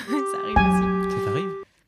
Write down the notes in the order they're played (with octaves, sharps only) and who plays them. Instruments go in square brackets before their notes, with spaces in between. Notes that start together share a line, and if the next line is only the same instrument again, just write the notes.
[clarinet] G4
[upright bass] F#3 [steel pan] G#5